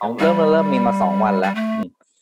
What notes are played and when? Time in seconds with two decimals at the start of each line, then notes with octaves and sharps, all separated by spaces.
0.19 G3
1.43 G3
1.55 A3